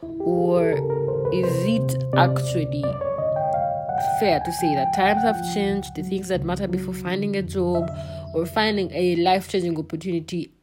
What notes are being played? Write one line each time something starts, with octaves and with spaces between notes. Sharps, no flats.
D#2 E4
G4
D#2 G#4
A4
C#3 A#4
A#4
D#2 C5
B4
C3 C5
C3
C3 D5
C#2
F#2 D5
C#5
D3 D#5
G5
F#2 F5
F#2 F#5
G5
F#5
D2 G5
G#5
F3 G5
G5
D2 F#5
G5
F#5
F3
C#2
F#3
C#2
F#3
D3
F2
D3 E5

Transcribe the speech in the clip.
or is it actually fair to say that times have changed, the things that matter before finding a job or finding a life changing opportunity,